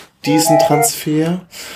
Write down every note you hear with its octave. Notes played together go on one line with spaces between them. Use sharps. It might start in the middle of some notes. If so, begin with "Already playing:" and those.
B4 G#5
D#5 E5 G5 G#5
A#4 F5 F#5